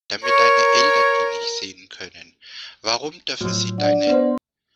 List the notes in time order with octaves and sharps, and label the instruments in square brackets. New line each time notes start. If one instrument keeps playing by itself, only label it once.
[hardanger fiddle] A#4 [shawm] C#5
[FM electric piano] A2 F3 F#3
[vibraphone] D4 D5 F#5
[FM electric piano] B3 C5